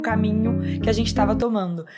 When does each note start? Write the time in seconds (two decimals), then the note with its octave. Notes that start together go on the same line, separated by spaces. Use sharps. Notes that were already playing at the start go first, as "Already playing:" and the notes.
Already playing: D#4
0.10 F#2 D#3 F#3
0.45 F#2 D#3 F#3 C#4
0.81 G#1 F#2 E3 G#3
1.16 G#1 E3 G#3 C4